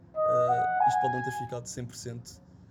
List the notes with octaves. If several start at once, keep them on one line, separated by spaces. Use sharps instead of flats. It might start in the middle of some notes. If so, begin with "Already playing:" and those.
D#5
F#5
G#5